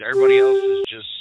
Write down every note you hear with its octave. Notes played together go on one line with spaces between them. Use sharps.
G4